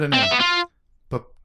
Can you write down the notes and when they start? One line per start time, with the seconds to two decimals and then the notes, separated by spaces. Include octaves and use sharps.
0.14 C4
0.22 E5
0.31 B3
0.40 F4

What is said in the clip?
the name. But